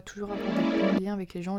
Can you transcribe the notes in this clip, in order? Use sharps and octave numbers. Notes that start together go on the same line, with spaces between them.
G#3 A#3 C#4 E4 D5